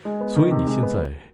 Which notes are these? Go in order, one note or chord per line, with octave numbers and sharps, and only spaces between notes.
G#3
B3
D#3
C3
G#3
B3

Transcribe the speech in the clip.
所以你现在